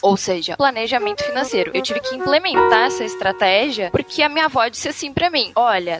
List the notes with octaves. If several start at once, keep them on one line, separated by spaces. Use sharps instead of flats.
G#4
D5
C4
A#4
C4
D5
C5
F#4
F#4 A#4 A#5 B5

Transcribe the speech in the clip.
Ou seja, planejamento financeiro. Eu tive que implementar essa estratégia porque a minha avó disse assim pra mim: Olha,